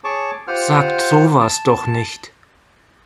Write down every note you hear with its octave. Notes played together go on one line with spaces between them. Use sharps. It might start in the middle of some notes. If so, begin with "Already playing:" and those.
G#4 C#5 A5 C#6 D6
F4 G4 C5 F#5 F6
A5